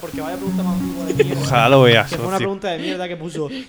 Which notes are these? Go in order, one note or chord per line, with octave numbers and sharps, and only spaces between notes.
C#4
F#3
C#4
C#3
C#3